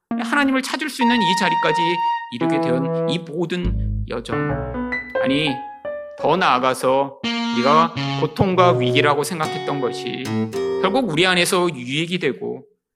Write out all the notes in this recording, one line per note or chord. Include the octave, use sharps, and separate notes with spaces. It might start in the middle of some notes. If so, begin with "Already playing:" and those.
A#3
A#5
E3
G#1
D3
B1
B3
B6
C5
G#5
D5
C#5
A#3
C#3
B2
C#3 F#4
A2 A3 C#5
F2 G4 A#4